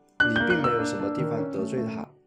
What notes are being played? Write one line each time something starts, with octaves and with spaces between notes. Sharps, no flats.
D4 F#6
G6
A#3
F#6
A#3 E6
D4
D4
D#3
C#4
A3
A3